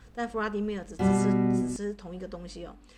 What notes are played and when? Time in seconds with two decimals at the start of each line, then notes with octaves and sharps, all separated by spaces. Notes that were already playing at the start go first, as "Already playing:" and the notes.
0.99 B2 G3